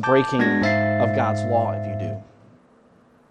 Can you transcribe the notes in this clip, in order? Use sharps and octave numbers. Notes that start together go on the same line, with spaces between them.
A5 D6 G6
G#3 B3 D4 F#4 G#6 A#6
G#2 C5 E5 F5 A6 C7